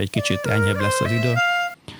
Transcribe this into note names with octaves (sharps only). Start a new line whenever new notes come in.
E5
D5
A#4
D5
C5
E5
F5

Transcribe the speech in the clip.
egy kicsit enyhébb lesz az idő.